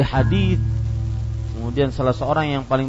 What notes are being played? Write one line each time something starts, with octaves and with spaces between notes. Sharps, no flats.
C#2 A2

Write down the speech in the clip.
hadis kemudian salah seorang yang paling